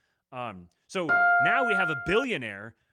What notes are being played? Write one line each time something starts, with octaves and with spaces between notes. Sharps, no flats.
F5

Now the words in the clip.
um, so now we have a billionaire